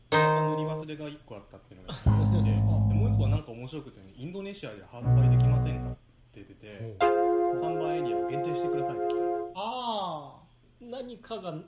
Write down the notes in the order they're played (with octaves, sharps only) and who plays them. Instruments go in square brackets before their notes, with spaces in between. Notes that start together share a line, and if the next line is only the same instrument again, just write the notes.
[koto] D#3 D#4 C5
[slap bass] A1 G#2 G#3 C4
[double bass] B1 B2
[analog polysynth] F4 G#4 C5 F5